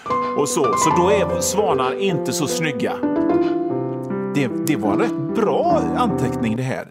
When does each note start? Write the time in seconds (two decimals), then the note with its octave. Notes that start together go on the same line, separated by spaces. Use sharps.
0.06 D6
0.10 B3 C6
0.50 B3
0.64 D6
0.73 C6
0.82 B5
0.91 F2 A5
1.10 D5
1.29 B3 C5
1.58 A4
1.70 B3 G4
2.09 F3
2.49 B3
2.90 B3
3.03 D4
3.16 E4
3.29 E3 F4
3.70 C3
4.10 G3
4.50 E3
4.85 D4
4.89 E3 E4
5.29 G3
5.63 E4
5.70 E2 D4
6.09 C3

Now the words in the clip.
och Så Så då är svanar inte så snygga. Det, det var en rätt bra anteckning det här.